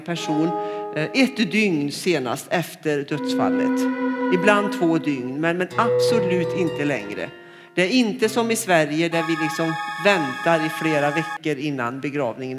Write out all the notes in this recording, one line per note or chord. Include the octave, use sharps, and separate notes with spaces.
G#2 D#4 G#4
C4 B4
B2
E2
G4
A#5
F4
A#5
C3
G#5 C#6 D#6 G#6 A6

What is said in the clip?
person eh, ett dygn senast efter dödsfallet. Ibland två dygn, men, men absolut inte längre. Det är inte som i Sverige där vi liksom väntar i flera veckor innan begravningen